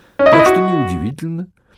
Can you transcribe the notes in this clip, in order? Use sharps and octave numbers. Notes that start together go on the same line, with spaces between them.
C#4
D#5
E4
D#5
F#4